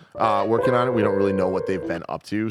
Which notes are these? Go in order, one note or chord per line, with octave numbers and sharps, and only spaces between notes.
D5
C#5
B4
C5
A#4
B4
A4
A#4
E4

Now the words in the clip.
uh, working on it. We don't really know what they've been up to.